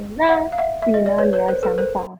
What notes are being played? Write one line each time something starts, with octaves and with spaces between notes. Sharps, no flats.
E5 F#5
F5
E5 F#5
E5
D#5
D5
B4 C#5
B4 C#5
A#4 C5
A4 B4
A#4 C5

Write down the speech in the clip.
那。雨呢？你的想法？